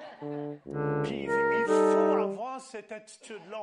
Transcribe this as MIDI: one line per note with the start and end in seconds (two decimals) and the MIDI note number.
0.22 0.52 50
0.67 1.62 37
0.67 1.05 50
1.24 1.63 70
1.67 2.33 55
1.67 2.21 63
1.67 2.22 69